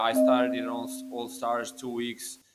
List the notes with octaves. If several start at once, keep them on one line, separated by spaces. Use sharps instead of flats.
C4 D#5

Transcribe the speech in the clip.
I started in All, All Stars two weeks,